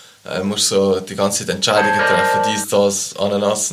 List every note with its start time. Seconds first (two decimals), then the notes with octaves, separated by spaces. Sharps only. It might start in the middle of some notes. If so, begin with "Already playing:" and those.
1.75 G#4 C5 C#5 A5
1.99 A#4 C5 D5 D#5 A5